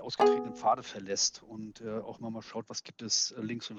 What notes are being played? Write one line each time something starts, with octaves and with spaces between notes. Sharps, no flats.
B3 G#4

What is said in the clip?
ausgetretenen Pfade verlässt und äh, auch mal, mal schaut, was gibt es äh, links und